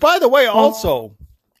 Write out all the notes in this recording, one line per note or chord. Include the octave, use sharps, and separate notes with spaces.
A3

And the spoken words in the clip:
by the way, also